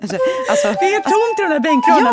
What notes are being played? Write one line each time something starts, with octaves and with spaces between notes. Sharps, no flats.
C5
D5
G5
A5
B5
A5